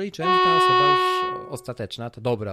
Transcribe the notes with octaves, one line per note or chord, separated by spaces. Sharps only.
F#4